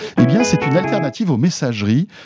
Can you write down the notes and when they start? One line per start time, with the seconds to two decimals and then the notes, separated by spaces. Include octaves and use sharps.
0.18 B3 C#4 E4
0.40 G#3 G#4 B4
0.62 C#3 F#4 A4
0.83 C#3 E4 G#4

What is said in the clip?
eh bien, c'est une alternative aux messageries